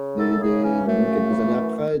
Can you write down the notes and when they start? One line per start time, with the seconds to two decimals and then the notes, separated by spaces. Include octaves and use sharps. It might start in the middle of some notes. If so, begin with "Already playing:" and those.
Already playing: C#3
0.16 F#2 A4
0.39 C#3 G#4
0.63 E3 C#4
0.86 F#2 A3
1.10 C#3
1.32 E3
1.55 F#2